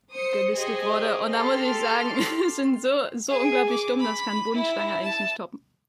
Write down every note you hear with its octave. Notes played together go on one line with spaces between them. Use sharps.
C5 D#6 C#7
G4 G#4 C5 D#5
G4 A4 C6 F6
G#4
D6
B5
E4
A5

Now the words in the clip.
gelistet wurde. Und da muss ich sagen, es sind so, so unglaublich dumm, das kann Bodenstange eigentlich nicht toppen.